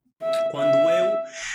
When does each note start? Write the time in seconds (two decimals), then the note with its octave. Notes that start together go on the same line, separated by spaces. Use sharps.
0.22 E5
0.57 E5